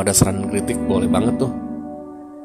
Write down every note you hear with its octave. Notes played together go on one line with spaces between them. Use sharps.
D#2 G#3 B3